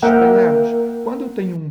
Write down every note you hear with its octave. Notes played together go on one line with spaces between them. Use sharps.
A#3 A#4 E5 F#5 G5